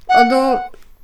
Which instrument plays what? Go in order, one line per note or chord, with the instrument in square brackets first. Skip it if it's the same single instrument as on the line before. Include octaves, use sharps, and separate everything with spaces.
[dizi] F#5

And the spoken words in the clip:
Och då...